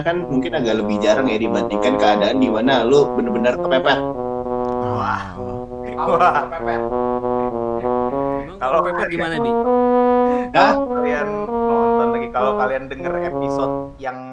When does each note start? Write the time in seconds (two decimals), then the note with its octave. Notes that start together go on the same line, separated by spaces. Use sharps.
0.18 B2
0.48 A#2
0.79 G#2
1.40 A#2
1.70 G#2
2.31 G#2
2.62 A#2
2.93 B2
3.24 B2
3.53 F3
3.84 C#3
4.14 B2
4.45 B2
5.37 B2
5.67 B2
6.59 A#2
6.90 B2
7.21 B2
7.51 A#2
7.81 B2
8.11 C#3
8.73 F3
9.34 A#3
9.64 B3
10.55 C#4
10.86 B3
11.18 G#3
11.48 A#3
12.39 G#3
13.00 F3
13.31 C#3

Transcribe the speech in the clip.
kan mungkin agak lebih jarang ya dibandingkan keadaan di mana lu bener-bener kepepet. Oh. Kalau Wah. kepepet. Emang Kalau- kalau pepet gimana bi? Hah? Kalau kalian nonton lagi kalau kalian denger episode yang